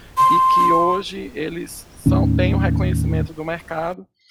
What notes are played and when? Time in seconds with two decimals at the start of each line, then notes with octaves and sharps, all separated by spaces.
0.17 C6
2.06 D#2 A2 D#3 C#4